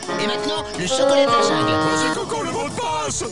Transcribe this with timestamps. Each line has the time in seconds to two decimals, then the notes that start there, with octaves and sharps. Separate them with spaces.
0.08 C#3 F3 G#3
0.91 C4
1.00 C#4
1.15 C#4
1.27 A#3
1.38 G#3
1.50 D#3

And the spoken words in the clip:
et maintenant, le chocolat de la jungle. Vas-y Coco, le mot de passe.